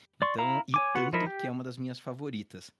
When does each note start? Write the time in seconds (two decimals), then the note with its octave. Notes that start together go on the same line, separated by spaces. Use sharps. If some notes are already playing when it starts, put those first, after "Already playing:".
0.22 D5 C6 C#6
0.38 E4 F5 A#5
0.74 C#5 G#5 D6
0.95 B3 F4 F#4 F#5
1.13 F3 D#4 E4 A#4 B5
1.27 G4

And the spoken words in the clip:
Então, e tanto que é uma das minhas favoritas.